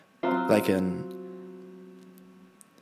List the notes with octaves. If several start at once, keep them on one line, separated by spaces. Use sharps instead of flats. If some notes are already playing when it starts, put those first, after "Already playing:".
F#3 C4 F4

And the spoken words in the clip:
like an